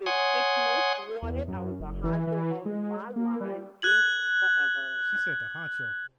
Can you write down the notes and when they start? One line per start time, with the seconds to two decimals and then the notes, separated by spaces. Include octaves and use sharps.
0.06 C#5 F#5 G#5 C6 D#6
1.22 E2
1.48 F#2
1.80 F#1
2.04 E3
2.27 E3
2.66 G#3
3.16 A#3
3.41 G3
3.82 F#6 G#6 F#7